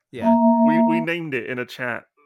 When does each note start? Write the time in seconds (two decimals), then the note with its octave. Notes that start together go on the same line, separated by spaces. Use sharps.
0.22 A#3 E5 A#5